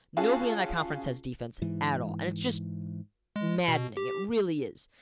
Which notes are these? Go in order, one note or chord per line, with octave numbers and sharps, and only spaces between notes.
C#4 F4 F#4 G#4 G#5 A5
G#2 E3
G#3
B2
G4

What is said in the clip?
Nobody in that conference has defense at all. And it's just maddening. It really is.